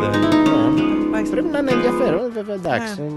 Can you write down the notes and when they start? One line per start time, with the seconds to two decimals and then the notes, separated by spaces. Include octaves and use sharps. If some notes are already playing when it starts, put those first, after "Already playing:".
Already playing: F3 G#3 B3
0.14 D#4
0.22 E4
0.32 D#4
0.46 C#4
0.77 F3 G#3 B3
1.70 F3 G#3 B3